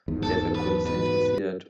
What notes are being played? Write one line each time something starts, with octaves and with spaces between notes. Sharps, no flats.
E2 G#2
A4
B4
G#2 B2 B4